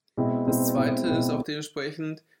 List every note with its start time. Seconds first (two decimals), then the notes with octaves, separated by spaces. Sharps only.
0.17 B2 G#3 C4 E4
0.47 B2 G#3 C4 E4
0.77 B2 G#3 C4 E4
1.07 B2 G#3 C4 E4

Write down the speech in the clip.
Das zweite ist auch dementsprechend